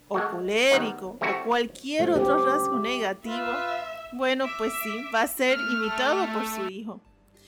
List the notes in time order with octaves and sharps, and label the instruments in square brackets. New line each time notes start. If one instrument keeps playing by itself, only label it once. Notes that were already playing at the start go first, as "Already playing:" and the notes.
[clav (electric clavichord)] G#3 A3 F#4
D#3 G3 B3 D#4
G3 A3 C4 E4 F#4
[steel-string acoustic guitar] F3 A3
[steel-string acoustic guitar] D2 C#4 [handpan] G4
[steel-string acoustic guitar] E5
[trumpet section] F4 B4 F5 [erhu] E5
[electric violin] E5 D6
[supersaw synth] A3 [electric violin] F6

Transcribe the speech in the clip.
o colérico o cualquier otro rasgo negativo, bueno, pues sí, va a ser imitado por su hijo.